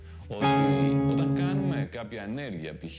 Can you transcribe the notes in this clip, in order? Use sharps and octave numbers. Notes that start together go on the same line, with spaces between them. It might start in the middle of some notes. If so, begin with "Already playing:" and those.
D2 C#3 C#4 G#4 G#5